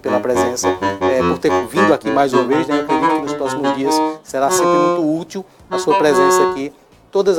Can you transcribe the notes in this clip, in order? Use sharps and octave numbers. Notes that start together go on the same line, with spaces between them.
G#2
F#2
F#2
G2
F#2
F2
F#2
G#2
A2
B2
C3
D3
D#3
E3
D#3
D3
C3
C#3
D#3
F#3
F3
F#3
G3
F#3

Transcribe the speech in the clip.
pela presença, é, por ter vindo aqui mais uma vez. Né? Acredito que nos próximos dias será sempre muito útil a sua presença aqui Todas